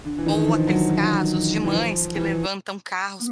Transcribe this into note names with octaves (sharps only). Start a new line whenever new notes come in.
D3
E3
D#3
F3
F#3
F#3
E3
F3
E3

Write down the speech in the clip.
ou aqueles casos de mães que levantam carros uhum.